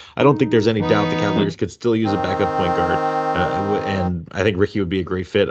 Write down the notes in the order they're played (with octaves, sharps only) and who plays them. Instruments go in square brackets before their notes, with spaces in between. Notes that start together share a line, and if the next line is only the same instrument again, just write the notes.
[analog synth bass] D#4
[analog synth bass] E3 [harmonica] B3 D#4
[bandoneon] D#3 C4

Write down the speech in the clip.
I don't think there's any doubt the Cavaliers could still use a backup point guard, uh, and I think Ricky would be a great fit.